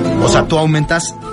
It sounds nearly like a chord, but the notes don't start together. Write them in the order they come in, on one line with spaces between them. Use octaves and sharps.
G3 A#2 G#3